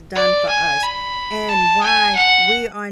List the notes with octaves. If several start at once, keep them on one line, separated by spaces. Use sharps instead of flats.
D5
G#5
B5
A5
G#5
F#5